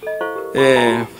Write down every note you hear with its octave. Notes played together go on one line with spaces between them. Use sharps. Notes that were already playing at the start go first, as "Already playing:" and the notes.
A4 D#5
E4 A4 C5 F5 C#6
G4 A#4
C#4 G#4 B5
A#4 E5 F5 G#5 A#5
F4 F#4 A5